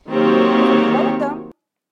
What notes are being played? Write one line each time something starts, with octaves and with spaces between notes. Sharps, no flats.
D#3 F#3 A#3 C4 G4 C#5